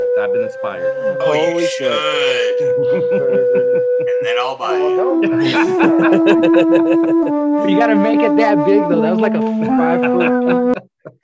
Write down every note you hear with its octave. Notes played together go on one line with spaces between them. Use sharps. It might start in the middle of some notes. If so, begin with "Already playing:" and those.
Already playing: B4
C5
B4
F#4
E4
E4
F#4
E4
D4
A3
C4
B3